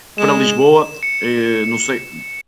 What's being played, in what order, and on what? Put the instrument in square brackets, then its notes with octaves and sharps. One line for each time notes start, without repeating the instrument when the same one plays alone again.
[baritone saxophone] G#3 [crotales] E7
[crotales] C#7